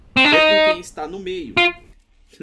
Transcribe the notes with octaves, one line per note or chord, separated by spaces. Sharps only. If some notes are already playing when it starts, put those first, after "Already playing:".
C4
D4
D#4
F4